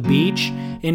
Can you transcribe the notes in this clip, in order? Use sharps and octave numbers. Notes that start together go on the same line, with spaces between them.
C#3 F#3 A#3